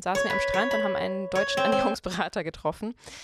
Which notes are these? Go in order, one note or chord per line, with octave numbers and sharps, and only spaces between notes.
C#5
B4
C#5
B5
C#5
C4
C4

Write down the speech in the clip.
saßen wir am Strand und haben einen deutschen Ernährungsberater getroffen,